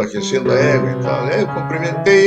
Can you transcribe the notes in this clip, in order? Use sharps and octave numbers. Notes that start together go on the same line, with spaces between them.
G3
F#3
B2 B3
C3 C4
C#3 C#4
C#3 C#4
D#3 D#4
E3 E4